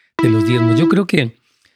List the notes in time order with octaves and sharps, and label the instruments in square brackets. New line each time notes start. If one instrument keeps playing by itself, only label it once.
[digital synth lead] E4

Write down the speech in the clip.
de los diezmos. Yo creo que, voy